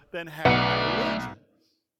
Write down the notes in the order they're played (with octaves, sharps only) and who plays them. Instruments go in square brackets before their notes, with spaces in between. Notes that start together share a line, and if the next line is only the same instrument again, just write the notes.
[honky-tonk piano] B1 C#7 [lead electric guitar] A3 D5 [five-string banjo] B4 F#5